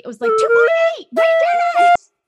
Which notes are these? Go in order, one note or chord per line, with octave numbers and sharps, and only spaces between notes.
A#4
A4
A#4
E5
E5
F5
F5